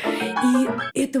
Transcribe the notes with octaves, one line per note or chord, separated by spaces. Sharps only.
D4 E4 F4 A4 A#4 E5
F#3 A3 A#4 F#5 G6 D#7
G5 G#5 B5 C#6 F#6 G#6
C5 D6
G2 B2 A#3 A#4 E5
E6 G6 G#6 C#7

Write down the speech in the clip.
И это